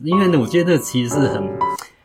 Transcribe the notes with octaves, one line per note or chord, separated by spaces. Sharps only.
G2 F#3 C#6
F#2 D3 G3
B5